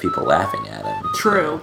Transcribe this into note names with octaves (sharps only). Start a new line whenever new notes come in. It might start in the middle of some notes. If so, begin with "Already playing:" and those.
E6
D#6
C#6
A5
D#6
E6